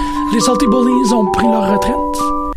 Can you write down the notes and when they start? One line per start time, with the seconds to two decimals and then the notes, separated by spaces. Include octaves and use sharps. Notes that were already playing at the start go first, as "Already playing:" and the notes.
Already playing: D4 B5
0.15 D4 C6
0.41 B4 D6
0.66 G4 C6
0.92 F#4 B5
1.09 A5
1.18 F#4
1.27 G5
1.43 D5 A5
1.68 B4 B5
1.95 D4 B5
2.19 D4 D6